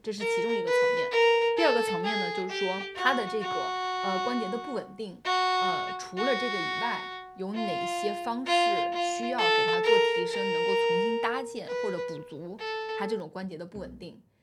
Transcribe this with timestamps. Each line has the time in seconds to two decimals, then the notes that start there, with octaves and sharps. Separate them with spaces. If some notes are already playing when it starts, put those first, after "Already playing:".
0.20 A#4
0.67 B4
1.12 A#4
1.57 A4
2.04 G#4
2.50 G4
2.96 F#4
3.41 F#4
5.25 F#4
6.17 F#4
7.54 F4
8.46 F4
8.93 F4
9.38 A4
9.84 A#4
10.30 A#4
11.67 B4
12.59 A4